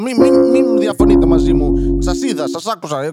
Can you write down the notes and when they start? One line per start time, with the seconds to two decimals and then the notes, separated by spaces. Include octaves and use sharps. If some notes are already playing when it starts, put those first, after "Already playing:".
0.18 C#4 F4 C5
1.00 F#1 C#4 F4